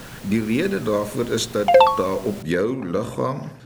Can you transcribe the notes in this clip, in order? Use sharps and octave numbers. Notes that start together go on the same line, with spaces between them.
F5
C5
A5
C#6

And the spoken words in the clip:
Die rede daarvoor is dat daar op jou liggaam